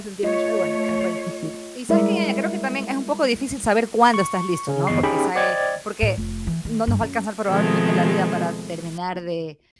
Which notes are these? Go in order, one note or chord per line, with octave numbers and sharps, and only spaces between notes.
A3 F4 C#5 D#5
G3 G#3 E4 A#4 D5 E5
C#6
C#3 C#4
G1 E2 D#5 C#6 C7
C#4 D#4 G4 G#4 G5 B5
C5 D5 D#5 G5 G#6 A6
A2
F1
E3
D#3
G2
F#2
B2 D#3 F3 G#3 A3 C4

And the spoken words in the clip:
sentirme yo, y bueno, es re difícil. Y sabes que creo que también es un poco difícil saber cuándo estás listo, ¿no? Porque no nos va a alcanzar probablemente la vida para terminar de,